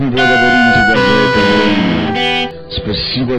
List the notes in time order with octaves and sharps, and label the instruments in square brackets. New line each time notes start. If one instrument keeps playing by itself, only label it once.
[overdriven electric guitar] F4 [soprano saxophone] F#5
[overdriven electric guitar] C3 [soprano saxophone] B4
[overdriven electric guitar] A2 D#4
[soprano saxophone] G4
[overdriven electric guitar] B3